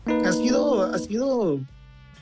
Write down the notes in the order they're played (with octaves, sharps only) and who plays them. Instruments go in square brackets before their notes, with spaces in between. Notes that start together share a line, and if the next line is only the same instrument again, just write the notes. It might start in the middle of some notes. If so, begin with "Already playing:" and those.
[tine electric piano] A#3 D#4 B4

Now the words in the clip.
ha sido, ha sido,